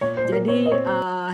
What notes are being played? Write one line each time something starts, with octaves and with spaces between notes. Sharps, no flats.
A#2 C#5
C5
A#2
A#4
C4 C#5
D#5
C4 C#5
C5